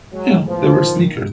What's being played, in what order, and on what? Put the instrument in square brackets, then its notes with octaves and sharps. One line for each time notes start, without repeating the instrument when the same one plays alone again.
[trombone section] F#3 [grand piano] G#3
[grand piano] A2
[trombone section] F3 [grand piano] B3
[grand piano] E3
D#3